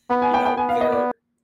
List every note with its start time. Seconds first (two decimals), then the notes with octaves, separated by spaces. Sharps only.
0.10 B3 B5
0.22 G#5
0.34 G5
0.45 G5
0.57 B3 G#5
0.69 F5
0.81 D#5
0.92 D5